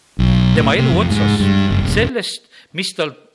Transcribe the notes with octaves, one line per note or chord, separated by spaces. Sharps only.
B1
A2
C3
F2
G#2
G2
F#1
E1